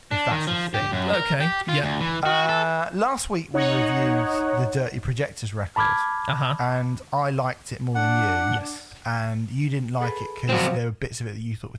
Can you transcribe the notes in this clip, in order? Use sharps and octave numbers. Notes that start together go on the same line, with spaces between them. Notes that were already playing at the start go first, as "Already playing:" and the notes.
D4
D#3
F3
G4
F#2
A#4
G4
F4
D2
E3
F#4
A4
D#4 C#5 F#5
A5 B5 D6 F6 G#6
D4 F#5
G#4 A4 B4
C3 F3 F#3 C4 F#4